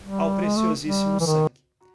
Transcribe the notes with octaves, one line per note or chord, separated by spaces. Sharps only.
G3
G#3
A3
G3
E3
D#3